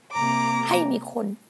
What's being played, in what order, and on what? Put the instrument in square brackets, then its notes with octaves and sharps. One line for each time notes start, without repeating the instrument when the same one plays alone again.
[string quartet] C3 A#3 A#5 D6